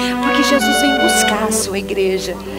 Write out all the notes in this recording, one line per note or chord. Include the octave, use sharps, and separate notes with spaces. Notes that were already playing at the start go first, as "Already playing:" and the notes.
Already playing: B3
C#5
A3 F#5
F#5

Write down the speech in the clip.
porque Jesus vem buscar a sua igreja.